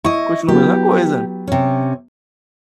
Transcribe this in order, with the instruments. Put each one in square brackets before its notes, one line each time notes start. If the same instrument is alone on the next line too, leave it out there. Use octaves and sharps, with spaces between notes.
[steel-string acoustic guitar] E4 D#5 [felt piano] C#6
[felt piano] F#3 B3 [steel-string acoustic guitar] G4
[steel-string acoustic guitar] C3 C#4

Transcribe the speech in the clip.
Continua a mesma coisa.